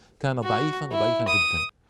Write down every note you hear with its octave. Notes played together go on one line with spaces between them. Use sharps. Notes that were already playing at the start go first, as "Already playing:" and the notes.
F#4
E4
D#6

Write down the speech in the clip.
كان ضعيفا وضعيفا جدا.